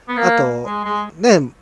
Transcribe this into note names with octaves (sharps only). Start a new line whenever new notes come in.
B3
A#3
G#3
G#3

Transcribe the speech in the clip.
あと、ね、